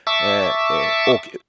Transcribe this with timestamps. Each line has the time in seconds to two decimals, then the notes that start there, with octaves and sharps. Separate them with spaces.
0.07 E5 A5 C#6 D6 E6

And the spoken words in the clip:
eh, eh och